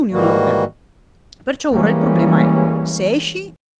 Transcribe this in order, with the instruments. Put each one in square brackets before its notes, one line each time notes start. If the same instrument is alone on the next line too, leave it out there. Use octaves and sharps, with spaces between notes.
[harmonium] G#2 D#3 E3 G3 A#3 F#4
[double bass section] E3 G3 G#3 A#3 C#4